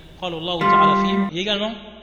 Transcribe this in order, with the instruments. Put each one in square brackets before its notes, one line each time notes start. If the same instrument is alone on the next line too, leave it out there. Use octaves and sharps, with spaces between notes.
[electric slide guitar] G3 [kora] F4